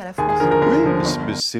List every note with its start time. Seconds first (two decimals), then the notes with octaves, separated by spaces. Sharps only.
0.18 D#2 G#4
0.29 G#4
0.40 D3 A#4
0.43 F3
0.51 A#4
0.61 D#2 A#4
0.84 D3 F3
1.05 G1